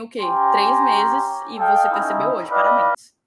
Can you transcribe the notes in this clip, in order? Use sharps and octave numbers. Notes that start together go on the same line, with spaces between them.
C#4 G4 G5 A#5 C6
A4 D#5 F5 G5
C#4 D#4 E4
B4 D5 D#5 F5 G5